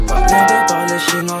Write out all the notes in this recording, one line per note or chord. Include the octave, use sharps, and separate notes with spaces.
G5
F#4
G5
A#4
E5